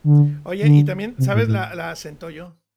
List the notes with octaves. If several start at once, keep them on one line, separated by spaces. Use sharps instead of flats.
D3
D3
C3
A2
A2